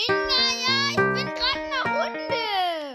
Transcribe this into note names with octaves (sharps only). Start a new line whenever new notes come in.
D#4 G4
A#3
A#2
C2 G4
D#4
D#4
A#3 A#4
D#4
A#4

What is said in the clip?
ja, ja, ich bin gerade in der